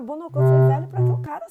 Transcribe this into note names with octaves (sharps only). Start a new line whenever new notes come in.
C3
B2